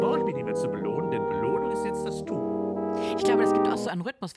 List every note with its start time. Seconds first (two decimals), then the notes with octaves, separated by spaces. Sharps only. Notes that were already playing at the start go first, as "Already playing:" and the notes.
Already playing: G2 E3 G3 B3 G4 A#4
0.30 G2 E3 G#3 B3 G#4 B4
0.79 G4 A#4
1.28 D#2 D#3 G3 A#3
2.25 G2 G3 A#3 E4 G#4
2.73 E4 G#4
3.21 A#2 G#3 B3 D#4 G4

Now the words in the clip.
brauche ich mich nicht mehr zu belohnen, denn Belohnung ist jetzt das Tun. Ich glaube, es gibt auch so einen Rhythmus.